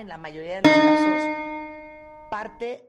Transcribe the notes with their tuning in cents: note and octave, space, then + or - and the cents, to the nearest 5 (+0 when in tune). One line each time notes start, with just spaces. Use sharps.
D#4 -30